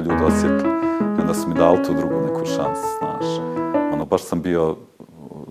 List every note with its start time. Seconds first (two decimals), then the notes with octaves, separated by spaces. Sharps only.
0.10 E2
0.28 G#3
0.46 C#4
0.64 E4
0.82 E4
1.00 G#3
1.18 G#3
1.37 E4
1.56 C#4
1.73 C#4
1.92 C#4
2.10 E3
2.28 E3
2.47 C#4
2.65 A4
2.83 A4
3.01 A4
3.20 E3
3.38 B3
3.56 E4
3.74 D4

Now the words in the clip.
ljudi osjetili. I onda su mi dali tu drugu neku šansu, znaš. Ono, baš sam bio...